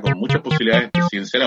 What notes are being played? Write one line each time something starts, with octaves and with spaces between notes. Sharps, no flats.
C#3
C#3
D#3
F3
F3